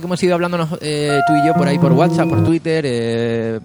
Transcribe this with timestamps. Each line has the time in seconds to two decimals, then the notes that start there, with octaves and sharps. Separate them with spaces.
1.09 F5
1.27 A#5
1.55 F3
1.81 E3
2.21 D#7
2.33 G#2